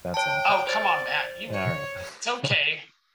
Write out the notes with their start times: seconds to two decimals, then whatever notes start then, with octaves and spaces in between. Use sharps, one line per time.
0.14 C#5 G5 A5
0.67 C5 D5
1.52 C#5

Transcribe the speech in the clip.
That's all. Oh, come on, Matt. You, All right. It's okay.